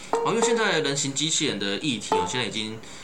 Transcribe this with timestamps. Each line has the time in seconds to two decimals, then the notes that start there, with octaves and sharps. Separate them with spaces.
0.13 A#4
0.42 A#4
2.12 A4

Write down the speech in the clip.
好，因为现在人形机器人的议题，我现在已经。